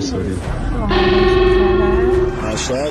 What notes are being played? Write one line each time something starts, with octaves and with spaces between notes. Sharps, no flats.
F4 F#4 G5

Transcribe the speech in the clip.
ساری هر دشت کرد مشهد